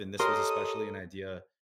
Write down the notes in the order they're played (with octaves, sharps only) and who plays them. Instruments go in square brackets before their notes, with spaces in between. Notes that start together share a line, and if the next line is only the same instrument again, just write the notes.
[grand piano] G4 C#5 [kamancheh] A4 D#6 [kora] A#4 [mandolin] D#5 C6 F6